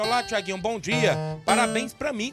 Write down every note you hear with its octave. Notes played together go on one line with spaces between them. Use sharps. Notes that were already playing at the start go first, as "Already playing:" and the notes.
G4
D#3
A3 D5 D6